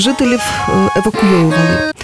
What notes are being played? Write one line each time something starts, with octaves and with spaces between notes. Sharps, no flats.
C#4 D#4 A4
B4 D#5
G#5
F#5 C#6
F3 F4 G4 A4
D#4 C#5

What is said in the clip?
жителів е, евакуйовували.